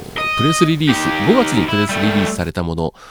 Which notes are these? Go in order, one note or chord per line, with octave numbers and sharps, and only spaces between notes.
D#5
D#4 G4
E4
G3 A3